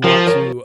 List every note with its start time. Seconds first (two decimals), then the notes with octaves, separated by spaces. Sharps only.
0.04 F3 G4 A#4
0.27 A#4 C#5